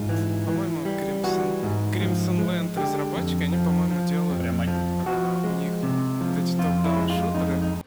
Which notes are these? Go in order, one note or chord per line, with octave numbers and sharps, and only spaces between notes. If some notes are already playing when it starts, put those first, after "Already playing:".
Already playing: G#2 F4
E3
E3
G3
E3 F#4
G#2
F3
G#3
D3 G4
F2
F3
F3
F2
F3
F3 F#4
G#3
C3
F3
F2 F4
E4
G#3
F4
F2 D#4
D#4